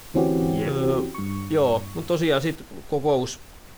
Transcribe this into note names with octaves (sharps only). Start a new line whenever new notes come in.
D2 E3 C4 C#4 F#4 G4
G2 C#6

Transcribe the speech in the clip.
Jep. Öö, joo, mutta tosiaan sitten kokous,